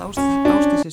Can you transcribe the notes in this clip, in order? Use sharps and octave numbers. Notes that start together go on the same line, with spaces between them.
C#4
D4